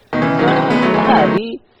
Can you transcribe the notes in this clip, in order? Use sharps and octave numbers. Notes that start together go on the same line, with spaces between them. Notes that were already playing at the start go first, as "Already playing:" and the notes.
B2 D#3
C#3 E3
D#3 F#3
E3 G#3
G#3 B3
F#3 A3
E3 G#3
F#3 A3
D#3 F#3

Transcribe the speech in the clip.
فهذه